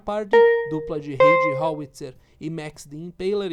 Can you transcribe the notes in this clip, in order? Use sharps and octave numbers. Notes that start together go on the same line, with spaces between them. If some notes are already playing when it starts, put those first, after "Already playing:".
A#4
C5